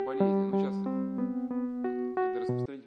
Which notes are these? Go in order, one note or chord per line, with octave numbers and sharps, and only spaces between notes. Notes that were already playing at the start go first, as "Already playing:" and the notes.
Already playing: G4
G3
G3
C4
B3
B3
F#4
F#4
B2